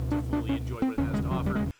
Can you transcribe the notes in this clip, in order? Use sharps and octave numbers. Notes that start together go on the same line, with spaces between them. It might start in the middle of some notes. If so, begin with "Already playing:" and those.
Already playing: C#2 B2
D4
D4
C#4
C4
E1 D#2 C#3 C#4
G#3
F#3
G3
G#3